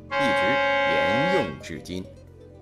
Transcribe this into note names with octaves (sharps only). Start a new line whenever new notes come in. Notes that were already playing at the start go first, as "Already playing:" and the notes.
C#4 C5